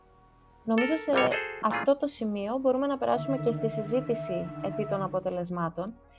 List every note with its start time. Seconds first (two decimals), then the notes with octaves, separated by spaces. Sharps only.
0.78 A4 A#4
1.13 A#1 F2 D3 G3 C4 C#5
1.31 F#4 G#4 A4 C5
1.71 A#2 E3 A3 C#4 F4 G#4
3.11 D3 D#3 E5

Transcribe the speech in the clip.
Νομίζω σε αυτό το σημείο μπορούμε να περάσουμε και στη συζήτηση επί των αποτελεσμάτων,